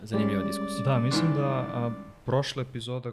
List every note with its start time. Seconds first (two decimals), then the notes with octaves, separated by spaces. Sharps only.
0.14 G3 G#3 C#4 D5
1.11 G#2 D#3 E3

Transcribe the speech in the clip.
zanimljiva diskusija. Da, mislim da prošla epizoda